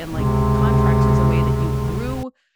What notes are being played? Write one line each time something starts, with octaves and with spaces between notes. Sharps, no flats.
C#2 C3